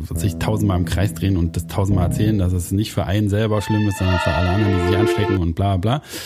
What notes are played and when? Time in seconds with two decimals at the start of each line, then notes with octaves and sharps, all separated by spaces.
0.15 E2
1.91 B1 D#3 C4
3.50 A5
3.93 D#5 E5 A5 A#5 F6
4.49 F4 A4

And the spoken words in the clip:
sich tausendmal im Kreis drehen und das tausendmal erzählen, dass es nicht für einen selber schlimm ist, sondern für alle anderen, die sich anstecken und bla bla.